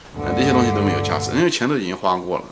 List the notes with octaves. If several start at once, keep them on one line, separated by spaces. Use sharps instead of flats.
D2 G2 A#2 D3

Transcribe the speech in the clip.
那些东西都没有价值，因为钱都已经花过了。